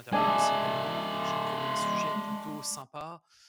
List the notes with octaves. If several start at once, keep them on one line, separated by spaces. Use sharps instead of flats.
G#3 D4 E5 G#5